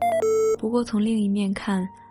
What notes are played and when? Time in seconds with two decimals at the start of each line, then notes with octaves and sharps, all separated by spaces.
0.02 F5
0.12 E5
0.22 A4